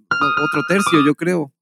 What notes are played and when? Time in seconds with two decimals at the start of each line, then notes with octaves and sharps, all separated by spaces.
0.11 F6
0.21 D#6
0.37 F6
0.54 F6
0.70 F6
0.78 D#6
0.86 D6
0.94 D#6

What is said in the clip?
otro tercio, yo creo.